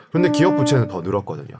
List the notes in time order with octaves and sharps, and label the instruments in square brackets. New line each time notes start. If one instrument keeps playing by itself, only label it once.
[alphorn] D4